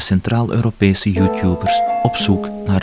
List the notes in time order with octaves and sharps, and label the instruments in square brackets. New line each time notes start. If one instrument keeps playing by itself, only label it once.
[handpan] A3 B3 A4
[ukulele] F5
C#4 F5 A5
[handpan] G#3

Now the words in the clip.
Centraal-Europese YouTubers op zoek naar